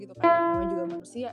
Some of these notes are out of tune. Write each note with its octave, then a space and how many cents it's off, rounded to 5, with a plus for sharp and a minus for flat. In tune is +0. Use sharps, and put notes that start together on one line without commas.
E4 +45